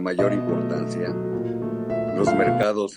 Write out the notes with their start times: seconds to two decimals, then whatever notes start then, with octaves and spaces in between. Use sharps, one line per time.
0.19 B2 D#5
0.47 F#3 A3
0.76 B2
1.04 F#3 A3
1.33 A#2
1.61 F3 A3
1.89 A#2 E5
2.08 E5
2.18 F3 A3
2.27 F5
2.46 B2